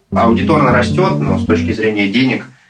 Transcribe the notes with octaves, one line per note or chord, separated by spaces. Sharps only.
F#2 G3
F#2
G#3
D3
F#2 A3
D3
D3
F#2 A#3
F#2 B3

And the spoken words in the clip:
аудиторно растет, но с точки зрения денег